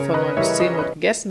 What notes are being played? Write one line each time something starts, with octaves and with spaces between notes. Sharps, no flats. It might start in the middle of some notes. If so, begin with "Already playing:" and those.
Already playing: C#3 A#4 C#5
B4 D#5
E3 G3 C#5 E5
B4 D#5
B4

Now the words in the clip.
Von neun bis zehn wurde gegessen.